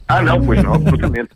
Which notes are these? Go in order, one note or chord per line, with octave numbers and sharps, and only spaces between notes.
B2
B1 B3
C#4
B1 A#3
G#3
E1 D#3
E1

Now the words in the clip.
Ah, não, pois não, absolutamente.